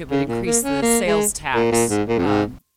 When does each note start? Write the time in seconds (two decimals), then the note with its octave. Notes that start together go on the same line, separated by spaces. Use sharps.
0.11 C#3
0.28 A#2
0.46 A#3
0.64 C#4
0.82 A#3
1.07 G#3
1.55 A#2
1.72 A#2
1.90 G#2
2.08 A#2
2.18 F2
2.26 G#2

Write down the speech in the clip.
it would increase the sales tax um,